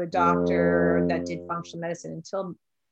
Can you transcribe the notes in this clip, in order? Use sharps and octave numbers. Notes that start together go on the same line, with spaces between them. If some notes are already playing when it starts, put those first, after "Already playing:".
F2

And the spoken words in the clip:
a doctor that did functional medicine until